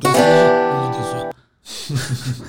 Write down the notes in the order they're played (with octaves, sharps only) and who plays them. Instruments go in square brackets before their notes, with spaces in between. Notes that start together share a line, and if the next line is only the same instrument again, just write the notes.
[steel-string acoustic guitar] F#4
E3 B3 D4 G4